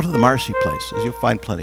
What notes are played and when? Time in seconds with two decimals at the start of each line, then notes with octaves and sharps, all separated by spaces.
0.13 A#4
0.53 C5
0.93 A#4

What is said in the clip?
to the marshy places, you'll find plenty